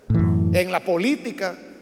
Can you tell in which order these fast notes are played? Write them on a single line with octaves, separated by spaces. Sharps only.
A2 E3 F#2